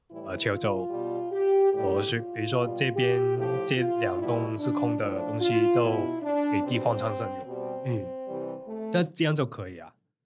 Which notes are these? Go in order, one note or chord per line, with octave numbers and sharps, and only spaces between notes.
A2 E3 G3 E4
F4
B2 G3
G4
A2 G3 G4
F4
B2 G3
G4
A2 F3 G4
F4
B2 G3 E4
D4
A2 F3 D4
F4
B2 G3 E4
D4
B2 G3 C4
B2 G3 C4
C3 E3 G3
A3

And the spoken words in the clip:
呃球州，我是比如说这边这两栋是空的东西，就给地方创生用。嗯，但这样就可以啊。